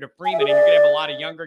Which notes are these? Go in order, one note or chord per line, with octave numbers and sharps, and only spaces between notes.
G#5
E5
G#4
D5